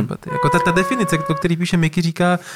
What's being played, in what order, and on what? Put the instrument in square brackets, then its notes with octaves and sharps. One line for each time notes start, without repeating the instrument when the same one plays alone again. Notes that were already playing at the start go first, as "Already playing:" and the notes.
[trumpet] B4
C#5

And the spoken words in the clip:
empatie. Jako ta, ta definice, o který píše Miky, říká,